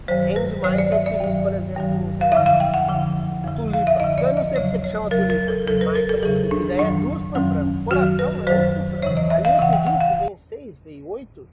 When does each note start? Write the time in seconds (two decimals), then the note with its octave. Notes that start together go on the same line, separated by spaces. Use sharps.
0.08 G2 D#3 F#3 C5
0.36 B4
0.64 G2 D#3 F#3 C#5
0.78 D5
0.92 E5
1.06 D5
1.20 G2 D#3 F#3
1.77 G2 D#3 F#3
2.21 F5
2.32 F2 D3 F3 E5
2.46 F5
2.60 G5
2.74 F#5
2.88 F2 D3 F3
3.44 F2 D3 F3
3.73 F5
3.87 E5
4.00 F2 D3 F3 D#5
4.18 D5
4.37 D#5
4.56 E2 C#3 F#3 C#5
4.84 C#5
5.11 E2 C#3 F#3 A#4
5.30 A#4
5.48 A4
5.67 E2 C#3 F#3 A4
5.81 B4
5.95 A#4
6.09 A4
6.23 E2 C#3 F#3 G#4
6.51 D4
6.79 F#2 D#3 F#3 D4
7.35 F#2 D#3 F#3 C#4
7.91 F#2 D#3 F#3 F#4
8.19 B4
8.47 F#2 D#3 F#3 C5
9.02 E2 C#3 E3 C#5
9.17 D#5
9.30 E5
9.45 F5
9.59 E2 C#3 E3 F#5
9.73 G5
9.87 F#5
10.01 F5